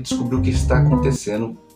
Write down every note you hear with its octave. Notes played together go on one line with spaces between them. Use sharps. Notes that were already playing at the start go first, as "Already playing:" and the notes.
C4
F#1
C#2
D3
B3